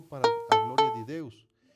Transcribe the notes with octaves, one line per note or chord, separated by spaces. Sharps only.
A#4
A4
A4